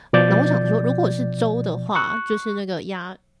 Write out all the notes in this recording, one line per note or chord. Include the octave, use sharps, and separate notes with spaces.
B2 F3 D5 G6 A6
C#6 F#6